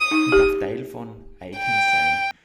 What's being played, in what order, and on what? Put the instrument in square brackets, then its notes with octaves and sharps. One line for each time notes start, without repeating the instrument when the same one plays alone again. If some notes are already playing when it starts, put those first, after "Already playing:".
Already playing: [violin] D#6
[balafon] D#4
G4
[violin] G5